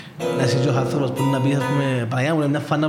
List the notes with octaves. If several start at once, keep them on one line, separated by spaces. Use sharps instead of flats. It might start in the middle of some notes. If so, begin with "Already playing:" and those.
A#2 E3 B3 C#4 B4
C2
C3 B4 A#5 B5
B3 A#4 B4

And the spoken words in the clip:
να συζητήσει ο άνθρωπος που είναι να πεις, ας πούμε, Παναγιά μου, λέει, μια φάνα